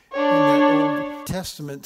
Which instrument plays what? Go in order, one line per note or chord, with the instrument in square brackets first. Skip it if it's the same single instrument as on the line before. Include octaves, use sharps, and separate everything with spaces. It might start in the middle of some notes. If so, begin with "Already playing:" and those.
[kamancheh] D4 C#5